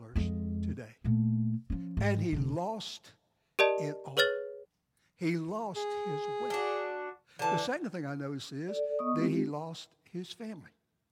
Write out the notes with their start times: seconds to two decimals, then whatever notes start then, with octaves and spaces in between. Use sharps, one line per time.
0.16 F2 G#3
1.04 A#2 A3
1.70 F3 C#4
1.97 G#2
2.32 F1 D3
3.59 G4 A#4 D5 D#5 A5
4.17 G#4 B4 C#5 F6 A6 F#7
5.76 G#4
6.50 D4 F#4
7.39 D3 E3 A5
8.69 A4 D5
8.99 B3 D#5 C#6 D#6
9.15 G#3 C4 F4 G4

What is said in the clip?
today. And he lost it all. He lost his wealth. The second thing I notice is that he lost his family.